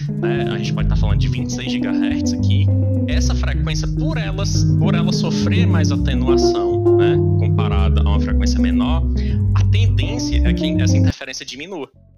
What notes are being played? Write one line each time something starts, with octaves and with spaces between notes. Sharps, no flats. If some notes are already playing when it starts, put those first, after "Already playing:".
Already playing: D3
G#3
F4
B2
G#3
D#3
G1
F2
C3
B2
B3
B3
B3
D4
D4
F2
B3
G2
G2
C4
C4
B3
C2
B2
C2
D#3
G1
G1
D#3
D#3
G#1
G2
D#3
B2
G#3
B2
G#3
D4
G2
F3
D4
B2
C2
B3
F4
F4
F4
G#2
F4
D#3
G2
G2
D#3
G#3
D2
D3
D3
B3
C2
B3
B3
B2
C2
B2
G#3
G2
G#1
G2
G#1
B2
D4
D4
C2
F3
D#4
G2
C4